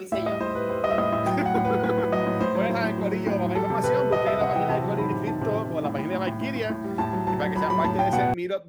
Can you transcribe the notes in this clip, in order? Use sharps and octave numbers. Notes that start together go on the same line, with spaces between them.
A2 E5
G3 D#5
A2 C5
G3 B4
G3 C5
G3 D#5
E5
A2 D#5
A2 E5
F#3 G5
A2
F#5
A2
F#3 B4
A2 B4
A2
F#3 D#5
A2
A2 C5
F#3
A2
A2
F#3
F#3
A2
F#3
G3 A4
C3
C3 B4
G3
C3 D#5
G3 E5
C3 F#5
E3 G5
C3 A5
F#3
D#3 B5
C3
D#3 A5
C3
C3
D#3
A2
A2
A2
A2
A2
A2
A2
G3
A2 A5
F#3
F#3 A5
F#3
F#3 B5
F#3 B5
A2 A5
A2 G5
B2 F#5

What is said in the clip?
hice yo. Pues ya saben, Corillo, para más información, busquen en la página de Colin y Cristo o la página de Valkyria y para que sean parte de ese meetup